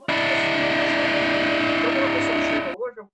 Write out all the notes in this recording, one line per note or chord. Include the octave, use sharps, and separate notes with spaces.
D4 E4